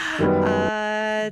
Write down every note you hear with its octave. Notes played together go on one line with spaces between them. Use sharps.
F#2 D#3 G3 B3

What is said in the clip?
А,